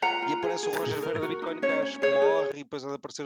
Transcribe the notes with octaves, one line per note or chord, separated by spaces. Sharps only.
F4 F#5 A#5
F4
G#4
G#4
D#4
A#4
F#4
D#4
C#4 C#5
C#4
G#4 C#5
G#4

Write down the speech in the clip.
e aparece o Roger Vera da Bitcoin Cash, que morre e depois há de aparecer